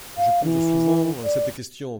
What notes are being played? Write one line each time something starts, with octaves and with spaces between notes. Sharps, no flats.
F5
E3
D5